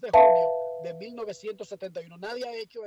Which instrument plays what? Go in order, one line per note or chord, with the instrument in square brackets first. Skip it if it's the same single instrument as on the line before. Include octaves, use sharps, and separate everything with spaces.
[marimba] B4 E5 F5 A5